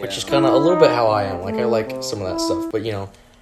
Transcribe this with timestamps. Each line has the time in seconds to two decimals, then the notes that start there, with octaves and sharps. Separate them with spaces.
0.29 E4
0.66 D#4
1.07 C3
1.43 A3
1.84 C3
2.25 E4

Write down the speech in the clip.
Which is kind of a little bit how I am. Like I like some of that stuff, but you know,